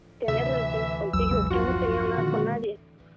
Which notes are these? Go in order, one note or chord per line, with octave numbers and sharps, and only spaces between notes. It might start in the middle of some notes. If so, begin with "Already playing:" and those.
D2 C3 E3 E5
A#1 E2 F#3 E6
C#3 G#3
G2 F3 F4 F#4
A#2 D3 D#3 F3
D#3 G#3 A#3